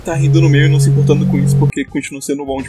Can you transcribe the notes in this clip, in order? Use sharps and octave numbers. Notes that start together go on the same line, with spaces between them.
C#3
C#3
C#3
C#3
F#3
F#3
C#3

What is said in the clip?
tá rindo no meio e não se importando com isso porque continua sendo bom de